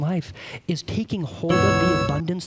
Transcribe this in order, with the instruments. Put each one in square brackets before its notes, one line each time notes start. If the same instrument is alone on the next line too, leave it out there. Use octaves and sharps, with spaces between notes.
[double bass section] C#2 G2 B2 [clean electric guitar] E3 B3 [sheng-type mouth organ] C#5 E6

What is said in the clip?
life is taking hold of the abundance